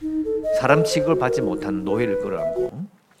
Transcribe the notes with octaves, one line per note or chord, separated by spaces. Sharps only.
D#4
A4
D#5
A4
C5
F#4
A#4
D#4
D#4
B4
E5
F#4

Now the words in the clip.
사람 취급을 받지 못한 노예를 끌어안고